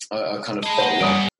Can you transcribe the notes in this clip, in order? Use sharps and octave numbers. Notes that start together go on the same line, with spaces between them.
G#4 D#5 A5 B5
A#3 C5 F#5
G2 G3 B3 G#5 D#6 D7